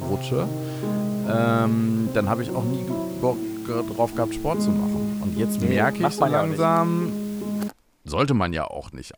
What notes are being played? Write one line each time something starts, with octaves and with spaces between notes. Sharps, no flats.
C3
D#3
G#3
C3
G#4
C4
F#3
E4
A2
E4
A2
G#3
G#3
G#3
G#4
G#4
G#3
G#3
G#3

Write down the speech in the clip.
rutsche, ähm, dann habe ich auch nie Bock drauf gehabt, Sport zu machen. Und jetzt nee, merke ich so langsam, sollte man ja auch nicht.